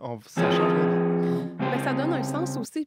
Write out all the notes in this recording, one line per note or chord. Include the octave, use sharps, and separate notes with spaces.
F3 C4 F4 G#4 C#5
C#3 G3 C4 G4 C5